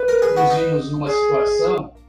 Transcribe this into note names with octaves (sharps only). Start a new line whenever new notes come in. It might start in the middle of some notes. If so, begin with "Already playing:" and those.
Already playing: B4
A#4
G#4
F#4
D#4
G#4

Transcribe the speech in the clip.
nos vimos numa situação